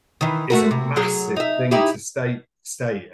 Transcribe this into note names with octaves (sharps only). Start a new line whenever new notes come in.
D#3 E3
A3 F#4 A#4
C3
F#3 G#4
D#4 E5
D#4 E4 G4